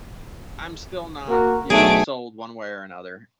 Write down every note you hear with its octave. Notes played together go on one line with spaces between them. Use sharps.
A#3 F#4 A#4
B1 F#3 A3 D4 D#4 G#4 D7